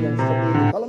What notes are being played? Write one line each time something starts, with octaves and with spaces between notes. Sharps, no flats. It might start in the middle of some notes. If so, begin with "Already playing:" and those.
Already playing: A#2 E3
C3
A2 D3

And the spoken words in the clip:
yang seperti itu. Kalau